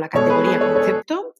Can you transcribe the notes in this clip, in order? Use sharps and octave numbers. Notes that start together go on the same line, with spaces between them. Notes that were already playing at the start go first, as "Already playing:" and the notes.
B2 G#3 A4 C#5
G#4 B4
G#4 B4
A4 C#5
A4 C#5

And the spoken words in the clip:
la categoría Concepto,